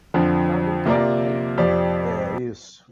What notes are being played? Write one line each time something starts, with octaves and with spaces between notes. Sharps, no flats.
F2 D3 F3 C4
C3 A#3 F4 A#4 D5
F2 F3 C4 G4 D5